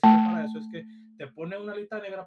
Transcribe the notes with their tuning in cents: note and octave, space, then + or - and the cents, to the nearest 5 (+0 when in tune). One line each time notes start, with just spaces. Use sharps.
A3 +0 A5 +0